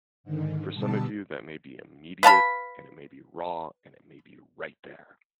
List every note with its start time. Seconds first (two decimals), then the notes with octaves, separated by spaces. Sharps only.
0.24 G#2 D3 D#3
0.72 B2 D3 G3 B3 A5 E6
2.23 B4 F5 A5 B5